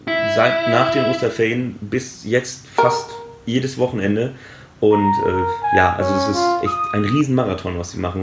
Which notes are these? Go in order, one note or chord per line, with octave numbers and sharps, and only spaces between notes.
E4
A#4
A#5
A#4
G#5
C#4
F4
D#6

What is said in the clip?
seit nach den Osterferien bis jetzt fast jedes Wochenende und äh, ja, also es ist echt ein Riesenmarathon, was sie machen.